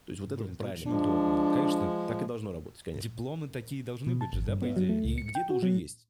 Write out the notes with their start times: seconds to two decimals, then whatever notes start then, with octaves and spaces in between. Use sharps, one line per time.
0.87 F3 G#3 D4
4.07 B2
4.21 A5
4.33 G#1
4.48 G2
4.62 B3
4.76 F#3
4.89 A3
5.04 C#2
5.18 C#7
5.35 G5
5.50 F#4
5.63 F#3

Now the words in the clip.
То есть вот это Блин, вот это правильно. очень удобно. Конечно, Так и должно работать, конечно. дипломы такие должны быть же, да, по Да. идее? И где-то уже есть.